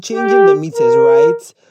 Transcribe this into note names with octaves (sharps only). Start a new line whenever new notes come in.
G4
A#4